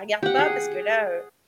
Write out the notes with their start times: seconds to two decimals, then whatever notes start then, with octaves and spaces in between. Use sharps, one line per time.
0.23 G4 F#5
0.39 G#4